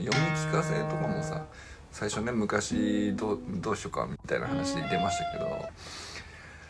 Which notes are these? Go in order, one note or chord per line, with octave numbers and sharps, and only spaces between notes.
D#3
B3
C#4
F5
E5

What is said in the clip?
読み聞かせとかもさ最初ね昔どうどうしようかみたいな話で出ましたけど